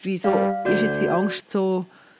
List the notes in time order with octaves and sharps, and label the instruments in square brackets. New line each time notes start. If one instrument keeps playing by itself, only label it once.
[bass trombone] G3 [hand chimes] F5
[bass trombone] D2 [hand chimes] F#4 D5 G6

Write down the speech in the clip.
Wieso ist jetzt die Angst so